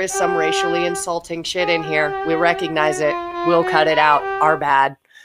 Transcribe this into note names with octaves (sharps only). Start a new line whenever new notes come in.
G4
G#4
G4
F#4
F4
F4
F#4
B4
G4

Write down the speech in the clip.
is some racially insulting shit in here. We recognize it. We'll cut it out. Our bad.